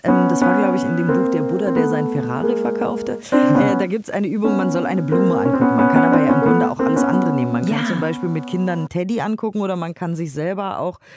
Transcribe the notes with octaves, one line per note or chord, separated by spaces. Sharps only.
B3 C#4
B3 C#4
A#3 C4
C4
A3 B3
G#3 A#3
C4 D4
B3 C#4
B3 C#4
A#3 C4
C#4
C4
B3 C#4
B3 C#4
B3 C#4
C4 D4
B3 C#4
A#3
A3 B3
A#3 C4
B3 C#4
B3 C#4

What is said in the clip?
Ähm, das war, glaube ich, in dem Buch Der Buddha, der sein Ferrari verkaufte. Mhm. Da gibt es eine Übung, man soll eine Blume angucken. Man kann aber ja im Grunde auch alles andere nehmen. Man kann ja. zum Beispiel mit Kindern einen Teddy angucken oder man kann sich selber auch